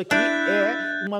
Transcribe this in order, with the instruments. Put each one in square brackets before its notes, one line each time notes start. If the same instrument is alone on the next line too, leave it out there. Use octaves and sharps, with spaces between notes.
[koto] D4 [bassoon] E4 [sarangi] E5 [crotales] F#6 G6 A6